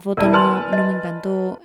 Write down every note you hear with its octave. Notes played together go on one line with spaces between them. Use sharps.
E1 E4 A#4 D5 A5
B4 G#5 A5 C6 F6
D#5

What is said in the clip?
foto no, no me encantó